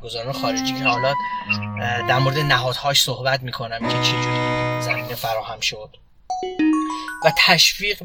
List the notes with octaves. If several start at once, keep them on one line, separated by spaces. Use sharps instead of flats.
C4
B5
G#2
F4
B2 D#4
F#5
F#4
D#4
C#6
B5
F#6
G#5